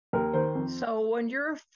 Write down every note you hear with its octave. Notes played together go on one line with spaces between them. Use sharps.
D#2 A#4
D#3 C5
F2